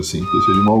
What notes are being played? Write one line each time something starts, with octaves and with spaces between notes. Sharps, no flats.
D#6